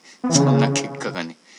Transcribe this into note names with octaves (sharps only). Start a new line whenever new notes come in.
B3
E3
C#3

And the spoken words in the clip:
そんな結果がね、